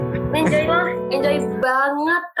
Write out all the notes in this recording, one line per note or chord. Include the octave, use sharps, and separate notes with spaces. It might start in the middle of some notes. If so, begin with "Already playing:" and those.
Already playing: E2 B2 F#3 A3 A4 B4 C#5
F#3
A3
F#3 B4
A3
F#4
F#2 A4
F#4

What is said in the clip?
Enjoy lah, enjoy banget.